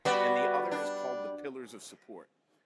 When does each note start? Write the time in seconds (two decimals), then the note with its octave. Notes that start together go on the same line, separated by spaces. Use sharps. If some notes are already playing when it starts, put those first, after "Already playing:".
0.05 G3 B3 F#4 B4 D5
0.71 D4